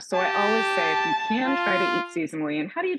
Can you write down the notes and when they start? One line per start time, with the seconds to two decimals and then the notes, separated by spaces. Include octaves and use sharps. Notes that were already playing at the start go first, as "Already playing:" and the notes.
0.13 G4 A5
1.46 F4